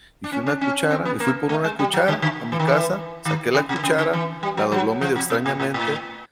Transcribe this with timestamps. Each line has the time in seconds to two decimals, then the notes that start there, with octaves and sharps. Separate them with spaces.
0.24 D4
0.32 C#4
0.47 D4
0.61 C#4
0.91 C4
1.05 B3
1.20 A#3
1.49 A3
1.64 G#3
1.79 G3
1.93 F#3
2.08 D3
2.22 D3
2.52 E3
2.59 D#3
2.67 E3
3.25 D#3
3.55 C#3
3.69 C3
3.77 D3
3.84 C#3
3.98 D3
4.13 E3
4.43 G3
4.57 F#3
4.72 F#3
5.01 F3
5.16 C3
5.30 B2
5.46 A#2
5.60 A2
5.74 A2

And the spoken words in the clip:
Dije, una cuchara, y fui por una cuchara a mi casa, saqué la cuchara, la dobló medio extrañamente.